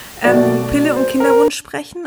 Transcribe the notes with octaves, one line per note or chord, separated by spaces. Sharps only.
B2 F#3 A3 D5
C5
A#4